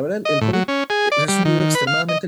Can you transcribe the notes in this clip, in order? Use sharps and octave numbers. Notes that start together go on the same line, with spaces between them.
D#5
A2
F#3
C#4
G#4
D5
G3
D#3
D#3
B4
F5
D#5